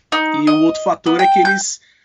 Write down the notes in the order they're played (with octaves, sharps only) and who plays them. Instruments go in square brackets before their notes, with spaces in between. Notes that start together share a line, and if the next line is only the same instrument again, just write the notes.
[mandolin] D#4
D#5
B3
G5
G6